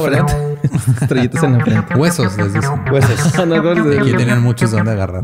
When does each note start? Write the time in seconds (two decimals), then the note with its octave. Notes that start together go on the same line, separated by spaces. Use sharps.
0.16 D3
1.36 E3
1.43 D#3
1.59 D#3
1.75 E3
1.91 F3
2.07 F3
2.23 F#3
2.39 F3
2.55 D#3
2.63 C#3
2.70 D3
2.86 C3
3.02 C#3
3.19 D3
3.34 D#3
3.55 G#3
3.76 A3
3.98 G#3
4.13 F#3
4.29 G#3
4.61 F#3
4.77 F3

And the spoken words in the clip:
frente. estrellitas en la frente. Huesos, les dicen. Huesos. no, aquí tienen muchos donde agarrar.